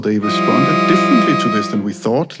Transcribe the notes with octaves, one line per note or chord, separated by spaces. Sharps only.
F3 G3 E4 D#5